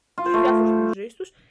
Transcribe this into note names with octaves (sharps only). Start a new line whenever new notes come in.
F4
C5
A3